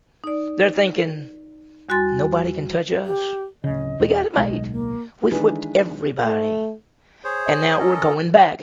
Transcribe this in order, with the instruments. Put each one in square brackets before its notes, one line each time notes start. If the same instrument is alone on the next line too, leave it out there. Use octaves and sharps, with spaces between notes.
[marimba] D#4 D5
E2 G3 F#4 G#5 C6 A6
[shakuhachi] G4
[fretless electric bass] D1 C#3 [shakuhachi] D#5
[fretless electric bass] D#1
[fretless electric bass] D1 B1 G#3 [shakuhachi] D#5
[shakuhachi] A#3
[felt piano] D#3 E3 G#3 D4 B4
[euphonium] A3
[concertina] G#4 C5 C#5
C#4 A4 A#4 D#5